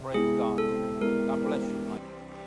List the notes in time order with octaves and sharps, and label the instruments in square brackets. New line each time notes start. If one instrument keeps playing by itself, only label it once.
[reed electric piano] G#3 B3 E4 [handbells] G#4
[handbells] A4
[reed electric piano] G#3 B3 E4 [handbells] A#4